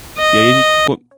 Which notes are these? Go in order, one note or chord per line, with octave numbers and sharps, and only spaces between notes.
D#5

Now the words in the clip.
E aí a gente ficou,